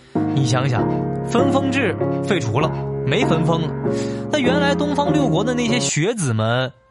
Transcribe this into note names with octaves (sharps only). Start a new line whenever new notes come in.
G#2 D#3 A#3
C#2 C#3 F3 A#3 D#4
G#2 F3 C#4 F4
C#3 F3 C#4 F4
C#2 C#3 G#3
C#2 C#3 A#3 D#4
A#2 G#3 C#4
F2 F3 G#3 D#4
D#2 D#3 C#4 F4
C#3 F3 C#4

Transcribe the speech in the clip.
你想想，分封制废除了，没分封了。那原来东方六国的那些学子们